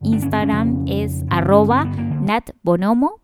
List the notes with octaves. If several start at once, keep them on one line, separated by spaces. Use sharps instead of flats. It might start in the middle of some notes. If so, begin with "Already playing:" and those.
Already playing: G2 D3
D4
C#4
C4
C#4
F2 C#3
G2 D3 C4
C#4
C4
B3
A#3
D3